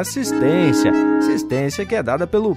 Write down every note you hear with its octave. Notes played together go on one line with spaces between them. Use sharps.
G#3 C#4 D#4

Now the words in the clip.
assistência, assistência que é dada pelo